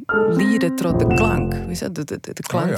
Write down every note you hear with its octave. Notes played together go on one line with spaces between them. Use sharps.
G#3 A4 F6
C4 A#6
A#1 F2
F1 F3 F#5 E7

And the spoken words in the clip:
lieren tot de klank. Weet je, de, de, de klank Oh ja.